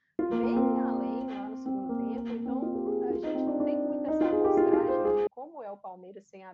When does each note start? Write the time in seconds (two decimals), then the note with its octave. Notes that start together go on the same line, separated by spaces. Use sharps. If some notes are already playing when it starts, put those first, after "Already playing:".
0.19 F4
0.31 A#3
0.43 A#3
0.56 C4
1.66 C4
1.89 A#3
2.13 A#3
2.31 A#3
2.46 C4
2.62 F4
2.75 G4
2.86 G#4
3.10 F4
3.23 D#4
3.35 C4
3.47 D4
3.60 D4
4.08 D#4
4.21 F4
4.32 G#4
4.44 G4
4.57 F4
4.73 F4
4.88 C5
5.05 G#4